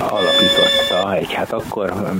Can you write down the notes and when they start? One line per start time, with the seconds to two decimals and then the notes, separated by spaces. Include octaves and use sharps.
0.15 C#5 A6